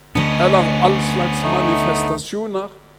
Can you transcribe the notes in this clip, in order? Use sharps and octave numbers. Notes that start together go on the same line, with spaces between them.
D2 D3 B3 C#4 D4 D#5
A3 D#4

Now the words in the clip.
eller all slags manifestasjoner,